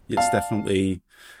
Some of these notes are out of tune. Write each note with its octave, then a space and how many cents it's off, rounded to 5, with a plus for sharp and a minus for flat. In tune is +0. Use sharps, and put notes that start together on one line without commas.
D5 +0 F5 +0 A5 +0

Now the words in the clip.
It's definitely,